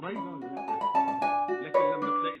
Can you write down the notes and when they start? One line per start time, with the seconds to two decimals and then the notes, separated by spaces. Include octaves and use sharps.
0.15 C#4 B5
0.42 F#4
0.57 G#5
0.68 A4 A5
0.81 B5
0.94 C#4 A5
1.08 A5
1.21 D4 G#5
1.48 F#4
1.74 B4 C#5
2.02 D4